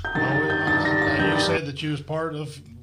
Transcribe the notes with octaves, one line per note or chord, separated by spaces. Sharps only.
G6
G2 D#3 G3 A6
A6
G6
G2 D#3 G3 A6
A#6
A6
G2 D#3 G3 G6
A6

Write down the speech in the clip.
Oh, we, uh, now you said that you was part of